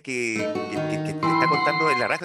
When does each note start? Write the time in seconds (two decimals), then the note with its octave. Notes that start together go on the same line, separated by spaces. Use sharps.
0.36 A3 D#4
0.55 F#4
0.75 D#3 D#4
1.23 E3 E4 G5 C6
1.53 F#5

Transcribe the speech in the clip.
Que, que, que, te está contando en la raja.